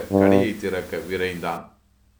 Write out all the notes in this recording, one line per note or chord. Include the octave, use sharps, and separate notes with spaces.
G2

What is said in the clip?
கடையை திறக்க விரைந்தான்.